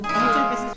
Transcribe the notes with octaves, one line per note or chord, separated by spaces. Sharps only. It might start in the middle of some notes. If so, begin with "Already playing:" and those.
G#4
E4
G#3
F4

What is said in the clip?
muchas veces